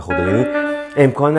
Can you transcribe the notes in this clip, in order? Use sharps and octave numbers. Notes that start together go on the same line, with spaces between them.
C#4
D4
D4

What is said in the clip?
خدا. یعنی امکان